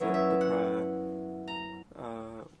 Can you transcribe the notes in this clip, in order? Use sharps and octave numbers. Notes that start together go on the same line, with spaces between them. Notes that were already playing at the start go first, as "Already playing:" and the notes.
Already playing: F#2 E3 B3 C#5
E5
F#5
A#5